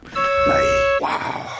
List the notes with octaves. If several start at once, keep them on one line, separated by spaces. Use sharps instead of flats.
C#5 E6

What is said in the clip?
Nej. Wow.